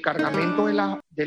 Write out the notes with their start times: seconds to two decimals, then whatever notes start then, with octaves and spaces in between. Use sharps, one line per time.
0.19 D#4
0.26 C#4
0.34 G3
0.41 D4